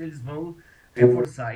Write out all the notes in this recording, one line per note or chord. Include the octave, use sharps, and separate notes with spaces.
B2